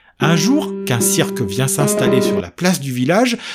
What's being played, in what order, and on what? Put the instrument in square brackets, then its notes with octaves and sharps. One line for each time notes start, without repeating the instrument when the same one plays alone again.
[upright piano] G3
G3
G#3
G#3
G3
G3